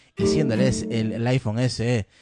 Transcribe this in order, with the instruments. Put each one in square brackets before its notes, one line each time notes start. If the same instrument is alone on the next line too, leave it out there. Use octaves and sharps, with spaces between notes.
[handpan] F#3 A3 D#4 [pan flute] G4
[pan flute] G3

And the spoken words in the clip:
Y siendo el, el, el iPhone SE,